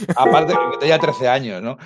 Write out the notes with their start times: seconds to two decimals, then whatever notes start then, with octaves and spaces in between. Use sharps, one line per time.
0.25 F4 G#4 A#4 C5 F5 G5
0.53 B4 G#5 A#5 D6
1.00 B5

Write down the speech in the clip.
Aparte que tenía 13 años, ¿no?